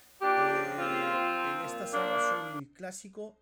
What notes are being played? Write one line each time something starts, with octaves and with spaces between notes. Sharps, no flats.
A#2 D4 G4
F3
A#2 C4 F4
F3
F3
A#2
F3 A#3 D4
F3